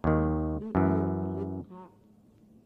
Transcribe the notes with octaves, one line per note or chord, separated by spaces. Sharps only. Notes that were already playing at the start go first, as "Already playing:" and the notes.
D#2 D#3
F#2 E3